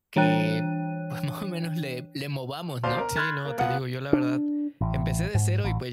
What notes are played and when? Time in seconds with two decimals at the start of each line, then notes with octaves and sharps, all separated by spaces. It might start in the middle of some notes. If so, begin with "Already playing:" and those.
0.16 E3 D4 C#5 G5 F#6 D#7
2.83 G1 B2 C5 D5 F5 C6
2.98 A#4
3.16 B5 C6 F6 F#6 G#6 A6
3.45 A#3
3.58 C2 B3 F4 F#5
4.13 D4
4.81 A1
5.34 G#2
5.64 A1